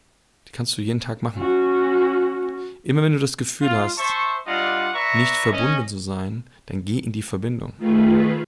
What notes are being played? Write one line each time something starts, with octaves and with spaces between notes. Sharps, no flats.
C#4 F#4
F4
C5 E5 A5 C#6
G3 D4 F4 D#5 F#5
B4 D5 E5 A#5 C#6
C#4 D#5
D#3 A3 F4 G#4 B4